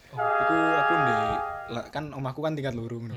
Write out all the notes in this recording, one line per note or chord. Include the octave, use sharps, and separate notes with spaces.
G4 G#4 D#5 F5 G#5